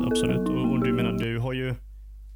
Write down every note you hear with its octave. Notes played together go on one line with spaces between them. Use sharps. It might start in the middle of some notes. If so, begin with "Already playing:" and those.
Already playing: B3 E4
A4
F#3
D#4
A#3
G4
F#3